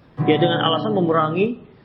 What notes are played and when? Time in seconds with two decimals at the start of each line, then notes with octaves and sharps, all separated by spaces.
0.17 B2 D3 D#3 F#3 A3 B3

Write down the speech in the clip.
Ya dengan alasan memerangi